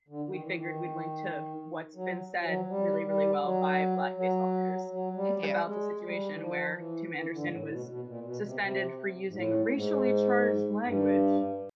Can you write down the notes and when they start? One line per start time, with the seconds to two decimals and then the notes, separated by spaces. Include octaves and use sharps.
0.08 D3
0.28 D#3
0.42 E3
0.55 D#3
1.95 F#3
2.39 F3
2.44 F#3
2.69 G3
3.05 G3
3.43 F#3
4.17 F#3
4.92 F#3
5.16 G3
5.40 G3
5.65 G#3
5.96 G#3
6.03 G3
6.31 E3
6.39 F3
6.76 E3
7.14 E3
7.32 D3
7.41 G#2
7.50 A2
7.69 B2
7.88 B2
8.06 A#2
8.25 B2
8.43 C3
8.61 C3
9.29 G#2
9.35 A2
9.73 G#2
10.85 G2